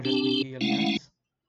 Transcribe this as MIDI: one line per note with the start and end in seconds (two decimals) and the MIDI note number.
0.05 0.42 60
0.05 0.42 62
0.05 0.42 67
0.61 0.97 56
0.61 0.97 57
0.61 0.97 61
0.61 0.97 64
0.61 0.97 77
0.61 0.97 78